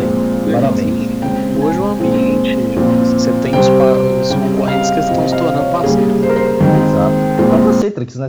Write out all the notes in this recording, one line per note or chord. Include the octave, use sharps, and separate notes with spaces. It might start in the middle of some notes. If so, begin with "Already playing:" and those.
Already playing: A#2 F3 G#3 C4
A#2 G#3 C4
C#3 G#3 C4 G5
G#5
A#2 G#3 C4
A#2 F3 C4
C3 G3 C4 G5
C#3 G3 C4 G5
D#5
F5
C3 F3 C4 D#5
D#5
F5
C#5
C#3 G3 A#3 G#4
C5
A#4
C5
D#3 G#3 C4
A#2 G#3 C4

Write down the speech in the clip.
aí. Legal. Parabéns. Sim, e hoje o ambiente, você tem os, os concorrentes que estão se tornando parceiros, né? Exato. Própria Citrix, né?